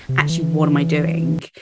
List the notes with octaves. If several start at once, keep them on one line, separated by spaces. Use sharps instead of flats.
C3
D3
E3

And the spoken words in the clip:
actually what am I doing?